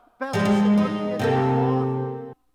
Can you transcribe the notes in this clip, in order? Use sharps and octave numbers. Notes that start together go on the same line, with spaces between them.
F3 G3 G#3
G#3
D#4
C3 A#3 A4